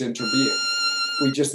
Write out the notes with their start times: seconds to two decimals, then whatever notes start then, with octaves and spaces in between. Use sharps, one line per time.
0.22 F6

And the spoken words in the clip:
interbeing. We just